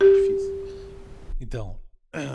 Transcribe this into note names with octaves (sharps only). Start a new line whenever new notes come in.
G4